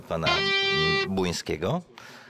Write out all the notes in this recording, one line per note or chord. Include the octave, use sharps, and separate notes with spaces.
F4
G4